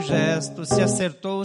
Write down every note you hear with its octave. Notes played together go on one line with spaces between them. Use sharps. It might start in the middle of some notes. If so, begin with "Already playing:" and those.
Already playing: G4
C#3 G#3
B2 G#3 G4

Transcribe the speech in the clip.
gesto, se acertou,